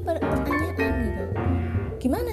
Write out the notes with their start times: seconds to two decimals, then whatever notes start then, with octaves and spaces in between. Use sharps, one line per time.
0.21 F#2 D3 G3 A#3 C#4 D#4
0.51 C6 C#6 A6 C#7
0.78 A#3 E4 G4 A4 A#6 D#7
1.36 C2 F#2 A#2